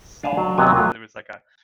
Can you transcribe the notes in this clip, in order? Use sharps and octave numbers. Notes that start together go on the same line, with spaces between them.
D4 F5 G#5 A5
F#3
D#2 C3 F#3 B3 G#5
A3 F4